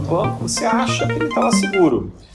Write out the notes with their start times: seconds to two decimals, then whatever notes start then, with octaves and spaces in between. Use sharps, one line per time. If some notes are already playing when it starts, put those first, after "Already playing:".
Already playing: G2
0.08 D#3
0.24 A#2 G4
0.41 A#2
0.57 A#3 C5
0.69 A#3 A#4
0.79 C5
0.88 A#2 D#5
0.99 F5
1.04 A#2
1.09 A#4
1.20 A#3 A#4
1.31 C6
1.36 A#3
1.42 D#6
1.53 G3 C6
1.63 G5
1.73 F5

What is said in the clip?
banco, você acha que ele está lá seguro.